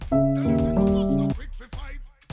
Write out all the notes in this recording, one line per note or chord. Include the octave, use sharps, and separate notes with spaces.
C#3 E5
D#2
G3
C#3